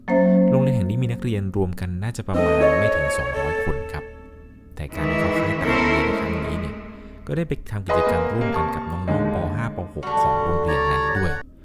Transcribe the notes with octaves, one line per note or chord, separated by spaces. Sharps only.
F#3 A#3 C#4 C5 E5
A3 C4 B4 D#5 D#6
D#4 G#4 C#5 D#5
A4
D#3 E3 G#3 E4 E5
B3 C#4 E4 A4 A#4 C5
G#3 A3
G#4 B4 D#5 G#5 C6 D#6
A#3
C3 A#3
A5 C#6
D#2 D3 G#3
D3 G3 F#4
C#5 D5 A#5
F#5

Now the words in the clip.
ๆ โรงเรียนแห่งนี้มีนักเรียนรวมกันน่าจะประมาณไม่ถึง 200 คนครับ แต่การไปเข้าค่ายต่างโรงเรียนในครั้งนี้เนี่ย ก็ได้ไปทำกิจกรรมร่วมกันกับน้องๆป .5 ป .6 ของโรงเรียนนั้นด้วย